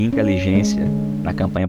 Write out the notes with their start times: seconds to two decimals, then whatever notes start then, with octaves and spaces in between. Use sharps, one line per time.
0.13 C#4
0.55 G#3
0.86 D3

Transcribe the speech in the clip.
inteligência na campanha